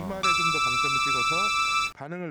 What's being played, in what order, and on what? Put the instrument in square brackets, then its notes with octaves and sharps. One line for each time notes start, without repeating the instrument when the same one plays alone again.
[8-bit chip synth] D6 E6